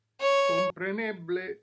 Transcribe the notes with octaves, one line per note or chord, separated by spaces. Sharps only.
C#5